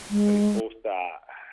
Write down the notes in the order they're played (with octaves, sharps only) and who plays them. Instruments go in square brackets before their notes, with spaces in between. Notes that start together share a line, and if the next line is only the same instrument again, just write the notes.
[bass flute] G#3